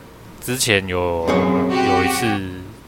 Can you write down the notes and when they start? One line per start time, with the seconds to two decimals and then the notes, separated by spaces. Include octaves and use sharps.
1.28 F#2 C4 G#4 C#5
1.72 F#4 G4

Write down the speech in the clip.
之前有有一次，